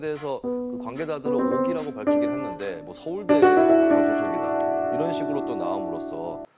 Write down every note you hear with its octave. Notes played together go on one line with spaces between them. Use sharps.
B3
B3
C4
C4
D4
D4
F#4
E4
E4
D4